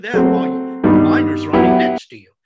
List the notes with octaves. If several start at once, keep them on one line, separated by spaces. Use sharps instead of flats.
F#3 A3 C4
G2 D#3 G3 B3 D#4
F#3 B3 E4 G4